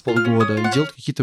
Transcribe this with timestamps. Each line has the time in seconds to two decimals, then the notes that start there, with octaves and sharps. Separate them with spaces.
0.08 F4
0.16 F6
0.25 C#4
0.40 C#4 D#6
0.57 F4
0.64 F#5
0.72 C#4